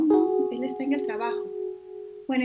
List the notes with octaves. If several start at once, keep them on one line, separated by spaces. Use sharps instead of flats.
F#4 G#4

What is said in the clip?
no, él está en el trabajo. Bueno,